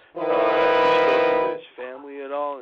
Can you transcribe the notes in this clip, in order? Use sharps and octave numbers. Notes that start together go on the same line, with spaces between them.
D#3 F3 E4 B4